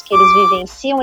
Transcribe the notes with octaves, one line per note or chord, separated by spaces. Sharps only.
D6